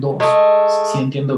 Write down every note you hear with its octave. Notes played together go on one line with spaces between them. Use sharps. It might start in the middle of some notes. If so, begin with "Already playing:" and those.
G#3 A3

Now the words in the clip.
dos. Si entiendo